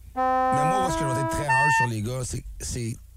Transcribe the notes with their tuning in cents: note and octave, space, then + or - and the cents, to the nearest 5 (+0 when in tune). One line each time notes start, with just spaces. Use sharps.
C4 -25
E4 -20
A5 +45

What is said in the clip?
Mais moi, où est-ce que je vais être très hard sur les gars, c'est, c'est